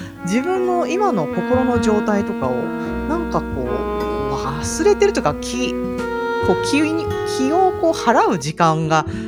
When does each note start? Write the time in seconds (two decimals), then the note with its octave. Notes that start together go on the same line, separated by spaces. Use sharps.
0.17 C#4
0.56 B3
1.33 A#3
1.72 A#3
2.11 A#3
3.66 G#3
4.44 A#3
5.22 B3
5.99 A#4
6.77 G#4
7.94 A#4